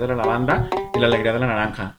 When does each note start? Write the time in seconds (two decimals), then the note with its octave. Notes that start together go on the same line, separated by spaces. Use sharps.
0.24 G3
0.50 F#3
0.72 F#3
0.77 G3
0.94 G#3
1.12 G#3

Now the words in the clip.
de la lavanda y la alegría de la naranja.